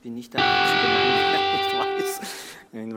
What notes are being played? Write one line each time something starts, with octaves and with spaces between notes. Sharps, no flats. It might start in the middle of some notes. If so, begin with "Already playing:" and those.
G4 F#5